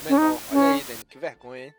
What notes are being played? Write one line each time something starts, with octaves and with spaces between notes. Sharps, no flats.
C#4
D#4
C#4